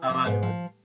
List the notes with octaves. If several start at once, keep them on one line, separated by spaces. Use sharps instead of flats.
F3
G#2
F3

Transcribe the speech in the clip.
Ah, vale, vale.